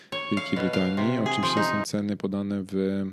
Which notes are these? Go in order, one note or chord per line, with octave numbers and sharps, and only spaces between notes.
C#5
F5
B2
F5
C3
G#4
F3
D#4